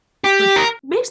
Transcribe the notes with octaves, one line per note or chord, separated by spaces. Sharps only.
G4
A#4